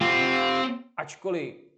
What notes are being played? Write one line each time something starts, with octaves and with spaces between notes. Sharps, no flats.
C4 F4 G4